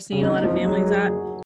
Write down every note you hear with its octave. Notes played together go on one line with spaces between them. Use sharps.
C#3
D#3 D#4
F3 D#4
F#3 G#4
G#4
F#3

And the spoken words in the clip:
seeing a lot of families at.